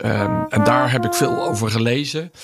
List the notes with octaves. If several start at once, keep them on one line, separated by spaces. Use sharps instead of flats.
D#4
D4
F4